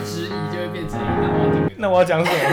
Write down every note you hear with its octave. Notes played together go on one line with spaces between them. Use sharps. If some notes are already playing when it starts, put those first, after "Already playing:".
Already playing: G#2
G#2
A#2
G#2
F2 A#2
D#3 G#3
D#3 G#3
C#3 F3
D#3 G#3